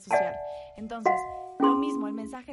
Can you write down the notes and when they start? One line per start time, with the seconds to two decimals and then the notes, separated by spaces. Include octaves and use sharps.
0.11 D5 E5 F#5 G#5 A5
1.06 F#4 D#5 F5 F#5
1.60 C#4 E4 G#4 C6